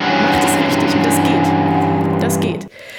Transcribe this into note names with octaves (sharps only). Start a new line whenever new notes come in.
G2 E3 B3 C#4 F#4